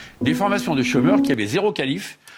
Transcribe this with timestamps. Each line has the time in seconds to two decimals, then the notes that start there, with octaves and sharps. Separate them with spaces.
0.21 B3
0.96 B3
1.07 C#4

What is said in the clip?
Des formations de chômeurs qui avaient zéro qualif,